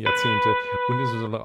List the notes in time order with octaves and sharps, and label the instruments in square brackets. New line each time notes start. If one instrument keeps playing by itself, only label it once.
[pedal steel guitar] B4